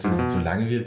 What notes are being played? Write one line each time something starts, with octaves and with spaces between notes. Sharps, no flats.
G#2
F3
B2